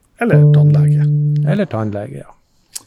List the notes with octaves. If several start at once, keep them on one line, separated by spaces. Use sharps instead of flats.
D3